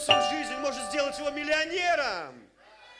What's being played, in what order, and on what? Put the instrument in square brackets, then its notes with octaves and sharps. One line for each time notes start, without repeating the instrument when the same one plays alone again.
[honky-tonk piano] D5 F7 [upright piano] F#5 G5 D6